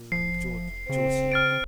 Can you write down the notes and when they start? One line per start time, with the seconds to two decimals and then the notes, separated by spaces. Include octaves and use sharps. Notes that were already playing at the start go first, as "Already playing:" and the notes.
0.12 F3 C7
0.89 C#3 C4
1.32 F6 A6 D7